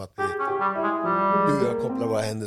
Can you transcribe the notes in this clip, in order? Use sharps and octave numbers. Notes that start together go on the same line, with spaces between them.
G4 G#4
C#4
G4
G3
E4
G#3
F3 G3
G#3
A#3
C4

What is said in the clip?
att vi, du och jag kopplar våra händer